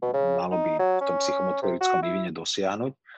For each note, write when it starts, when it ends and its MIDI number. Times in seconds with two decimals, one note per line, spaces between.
0.02 0.11 47
0.13 0.39 49
0.51 0.77 63
0.79 0.96 54
1.01 1.58 61
1.62 1.74 48
1.80 2.03 66
2.03 2.24 64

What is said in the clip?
malo by v tom psychomotorickom vývine dosiahnuť.